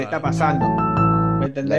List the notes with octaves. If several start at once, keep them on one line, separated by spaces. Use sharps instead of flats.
A1
G5
A2 F#3 A3 A5
E6
A1 E6